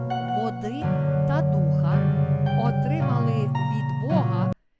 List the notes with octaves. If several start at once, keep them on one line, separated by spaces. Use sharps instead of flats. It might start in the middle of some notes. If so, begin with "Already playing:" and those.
Already playing: B2 A#3 C#4
F#5
F#5
F#2 D3 F#3
F#2 C#3 G3
G5
A#2 A#3 C#4
A#5
A#2 F#3 C#4